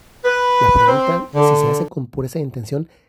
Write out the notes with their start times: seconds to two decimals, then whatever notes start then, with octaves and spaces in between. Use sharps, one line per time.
0.25 B4
0.87 C4
1.35 D3